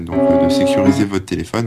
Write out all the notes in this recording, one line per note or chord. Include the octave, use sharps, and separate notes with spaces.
C3 C#4
C#4
C#3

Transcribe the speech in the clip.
Donc euh, de sécuriser votre téléphone.